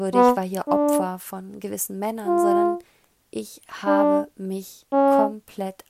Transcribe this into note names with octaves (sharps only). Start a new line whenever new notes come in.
B3
D4
F4
D4
C#4